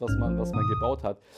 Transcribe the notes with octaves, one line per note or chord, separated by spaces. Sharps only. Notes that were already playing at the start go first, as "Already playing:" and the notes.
A#1 G#2 C#4 F6
F3
G#2 B2 D#3 D#6
D2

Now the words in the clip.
was man, was man gebaut hat.